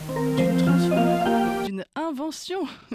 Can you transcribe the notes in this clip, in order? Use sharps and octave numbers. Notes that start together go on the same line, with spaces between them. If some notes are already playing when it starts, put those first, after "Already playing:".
Already playing: D#3
C4
A#4
F3 C4 C5
F3 F4 F5
D#5
A#3 F4 F5
F5
A#3 G4 G5